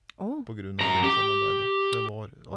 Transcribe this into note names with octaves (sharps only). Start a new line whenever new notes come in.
F#2 A#5
G4